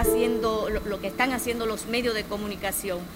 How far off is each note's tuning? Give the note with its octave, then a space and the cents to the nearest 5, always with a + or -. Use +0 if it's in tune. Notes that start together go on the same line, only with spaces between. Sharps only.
E4 +20 A4 +0